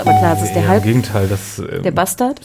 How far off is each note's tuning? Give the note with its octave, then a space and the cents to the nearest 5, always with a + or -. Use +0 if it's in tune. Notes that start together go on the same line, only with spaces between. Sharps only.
F#5 +20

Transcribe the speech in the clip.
Aber klar, nee, es ist der Halb. Im Gegenteil, dass ähm, der Bastard.